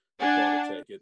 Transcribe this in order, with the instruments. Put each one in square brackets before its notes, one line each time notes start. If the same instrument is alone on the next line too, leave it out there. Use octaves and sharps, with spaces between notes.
[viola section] D4 [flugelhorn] F#5 [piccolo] G#5